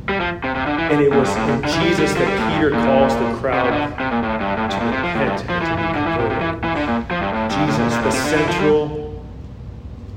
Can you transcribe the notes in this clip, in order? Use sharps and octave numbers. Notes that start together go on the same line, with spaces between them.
G3
F3
C3
C3
D3
E3
D3
A#2
G2
A2
A#2
D3
E3
G3
G3
F3
G3
A2
G2
A#2
C3
C3
D3
C3
A#2
A2
G2
A2
G2
A#2
C3
F3
A2
G2
F3
E3
E3
D3
E3
C3
C3
E3
E3
D3
A#2
F3
G2
A2
G2
A2
A#2
A#2
A2
C3
D3
E3
F3
G3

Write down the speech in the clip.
And it was in Jesus that Peter calls the crowd to repent and to be converted. Jesus, the central